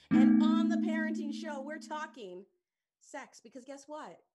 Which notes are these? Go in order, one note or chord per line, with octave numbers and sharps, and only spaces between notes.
A3 B3 D#4